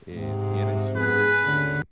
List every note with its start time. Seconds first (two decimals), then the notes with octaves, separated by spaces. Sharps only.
0.16 G#2 C3
0.96 B3 G#4 B4
1.44 D3 A3 C#4 D4